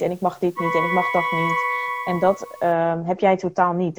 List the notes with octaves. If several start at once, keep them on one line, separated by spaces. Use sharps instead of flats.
B4 B5 C#6